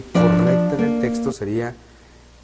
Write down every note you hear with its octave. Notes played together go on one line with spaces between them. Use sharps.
F3 D4 D5
D4
A#3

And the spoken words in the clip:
correcta del texto sería,